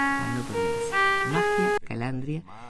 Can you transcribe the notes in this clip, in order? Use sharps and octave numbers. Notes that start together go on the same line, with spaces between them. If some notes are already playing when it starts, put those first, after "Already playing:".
Already playing: C#4
A#4
G4
G#4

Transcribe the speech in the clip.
para no perdérselo. Magia, Calandria.